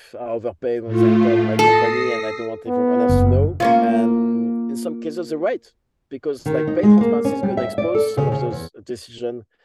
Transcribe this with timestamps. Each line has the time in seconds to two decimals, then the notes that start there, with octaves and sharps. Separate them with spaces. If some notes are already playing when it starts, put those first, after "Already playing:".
0.86 A2 A3 F4
1.59 A4 D#6 A#6 C7
2.68 B3
3.09 F#1
3.60 A#3 C#4 F4
6.46 D#3
6.67 D#4
6.83 G#3
7.01 A#3
7.25 C#4
7.43 G3
7.57 E5
7.78 D5
7.94 A4
8.17 C#3
8.32 C#3
8.51 E2